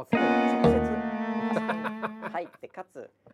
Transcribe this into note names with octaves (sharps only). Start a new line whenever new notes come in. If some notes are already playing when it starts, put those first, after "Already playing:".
A#3 B3 C#4 F4 D#5 F#5
D#2 A3